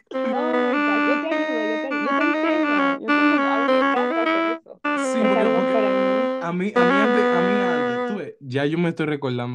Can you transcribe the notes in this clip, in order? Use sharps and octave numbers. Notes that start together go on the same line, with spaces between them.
C4
B3
B3
D4
D#4
D4
C#4
D4
D#4
E4
D#4
D4
C#4
D4
C#4
C4
C#4
B3
E4
E4
D4
C#4
C4
C4
C4
B3
C#4
B3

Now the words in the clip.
Oh my gosh, yo te ayudo, yo te, yo te enseño, yo te enseño. A mí me encanta hacer eso. Sí, Es porque, algo porque para mí. a mí, a mí antes, a mí antes, tú ves, ya yo me estoy recordando,